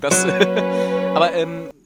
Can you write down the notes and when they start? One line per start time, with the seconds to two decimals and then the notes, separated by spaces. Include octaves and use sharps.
0.11 F#3 A#3 C#4 B4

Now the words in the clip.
Das, aber ähm,